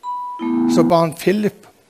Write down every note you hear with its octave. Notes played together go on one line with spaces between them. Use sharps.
B5
A3 B3 E4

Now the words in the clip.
Så ba han Philip